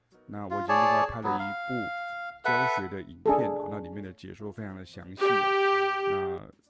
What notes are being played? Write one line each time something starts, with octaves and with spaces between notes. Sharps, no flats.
F4
G#4 C#5 D5 A5
F#3 B3
F5
A4 B4 E5 F#5
D4 G#4 A4
G4